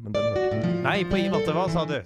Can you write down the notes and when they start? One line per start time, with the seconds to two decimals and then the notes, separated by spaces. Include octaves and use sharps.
0.15 D5
0.36 F#4
0.51 A2
0.63 F3
0.94 F3
1.11 G3
1.34 A4
1.46 F3
1.68 E3